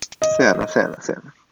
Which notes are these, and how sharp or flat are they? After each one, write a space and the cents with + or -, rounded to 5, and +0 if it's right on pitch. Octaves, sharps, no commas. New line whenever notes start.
D#5 +5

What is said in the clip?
そやな、そやな、そやな。